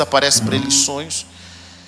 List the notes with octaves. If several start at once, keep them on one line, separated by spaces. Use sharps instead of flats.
B2
A2
F3
G#2
C#3